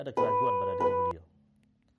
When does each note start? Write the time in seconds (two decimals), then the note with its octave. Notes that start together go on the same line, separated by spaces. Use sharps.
0.17 B4
0.80 B4